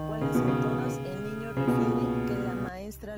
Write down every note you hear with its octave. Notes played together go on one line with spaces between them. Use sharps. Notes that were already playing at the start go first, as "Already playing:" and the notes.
Already playing: D#3
C#3
B2
C#3
C#3
B2
A#2